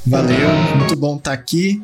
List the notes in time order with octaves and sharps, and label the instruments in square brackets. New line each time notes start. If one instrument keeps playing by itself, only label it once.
[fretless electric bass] D#3 E3 F#3
[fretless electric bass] A#1 F#2 A2 [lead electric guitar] C4 E4
[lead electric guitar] C4 A#4
[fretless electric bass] D#3 G#3
[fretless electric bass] F2 F#3 G#3 [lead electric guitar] C#5